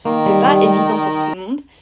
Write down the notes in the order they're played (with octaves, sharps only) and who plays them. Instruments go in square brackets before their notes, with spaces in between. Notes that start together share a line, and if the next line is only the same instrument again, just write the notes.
[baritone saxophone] D#3 [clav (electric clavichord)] A#3
[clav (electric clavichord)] G3
G3